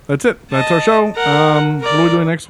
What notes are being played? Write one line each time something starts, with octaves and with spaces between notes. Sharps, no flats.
D#5 A5
A#4 F#5
A#4 D5